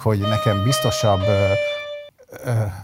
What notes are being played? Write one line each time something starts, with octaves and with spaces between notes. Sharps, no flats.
D#5
D#5
D5